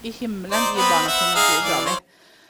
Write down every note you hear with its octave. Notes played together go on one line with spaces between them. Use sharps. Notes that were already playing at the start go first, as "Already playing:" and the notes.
D#4 C5 D5
B3 C4 B5
E5 F#5
D#4 G#4 F5
E3 D5
C5 C#5